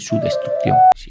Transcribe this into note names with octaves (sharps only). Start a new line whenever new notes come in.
E5
D5
C5
D5
E5
F#5